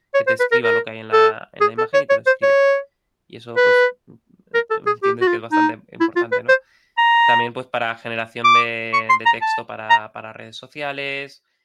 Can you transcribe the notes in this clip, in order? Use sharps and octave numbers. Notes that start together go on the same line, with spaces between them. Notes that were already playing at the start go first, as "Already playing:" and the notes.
C#5
C5
B4
A#4
A#4
A4
G#4
A4
C#5
C#5
C5
C#5
B4
A#4
A4
G#4
G4
F#4
F4
D#4
E4
F4
B4
C5
A#5
D6
C#6
C6
A#5
A5
A#5